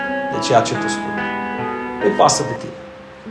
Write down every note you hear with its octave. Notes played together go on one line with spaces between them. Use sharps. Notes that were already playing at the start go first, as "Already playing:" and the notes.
Already playing: C#4
E3
G#3
B3
B2
D#4